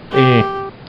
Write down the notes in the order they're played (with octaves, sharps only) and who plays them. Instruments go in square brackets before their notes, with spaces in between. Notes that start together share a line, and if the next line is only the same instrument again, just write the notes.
[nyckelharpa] G4